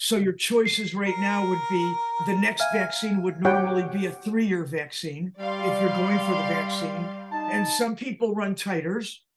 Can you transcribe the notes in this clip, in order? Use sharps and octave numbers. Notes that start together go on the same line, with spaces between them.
C7
A#4
E5 F5 G#5 F6
F#4 G4 C#5 F#5 G5
G3 D5 F5 C6
D#4 A5